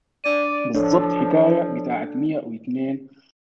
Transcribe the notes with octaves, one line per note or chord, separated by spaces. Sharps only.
D4 D5 D#7
F3 D4 A4 C#5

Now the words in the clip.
بالضبط حكاية بتاعت 102